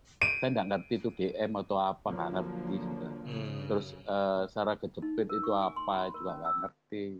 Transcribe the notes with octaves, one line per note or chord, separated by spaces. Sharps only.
D7 D#7
D3 F3 F#3 A#3
C#3
D#4
A#4
C#6
G#5
C6
B5
A#4
C#4
E6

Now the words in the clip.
Saya nggak ngerti itu DM atau apa, nggak ngerti sudah. Hmm. Terus eh, saraf kejepit itu apa juga nggak ngerti.